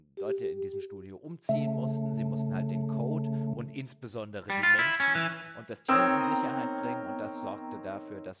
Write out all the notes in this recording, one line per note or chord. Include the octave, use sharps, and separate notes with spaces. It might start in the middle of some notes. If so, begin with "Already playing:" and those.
G4
C#3 A3
G3
F4
E4
C#4
E3
D#3 C4 A#4 C#5 D#6 E6
B3 G5 A#5